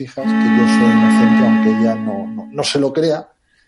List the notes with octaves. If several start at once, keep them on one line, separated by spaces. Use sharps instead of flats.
A3 C#4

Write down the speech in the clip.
hijas que yo soy inocente, aunque ella no, no, no se lo crea,